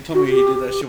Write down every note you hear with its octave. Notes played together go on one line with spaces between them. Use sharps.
F#4
G4